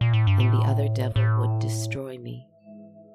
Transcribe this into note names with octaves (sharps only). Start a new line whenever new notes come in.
A#2
A2
G2
A2
A2